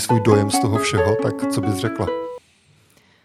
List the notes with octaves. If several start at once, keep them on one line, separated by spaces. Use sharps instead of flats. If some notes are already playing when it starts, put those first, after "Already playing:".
B4 A5
C#4 G#5
C#4 F#5
G#4 E5
A4 C#5
C#4
C#4
F#4
E4
B4